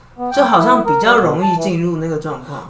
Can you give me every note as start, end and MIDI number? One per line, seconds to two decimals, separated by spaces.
0.18 0.30 59
0.31 0.56 79
0.58 0.82 64
0.86 1.02 70
1.04 1.16 55
1.20 1.35 47
1.43 1.56 81
1.56 1.67 52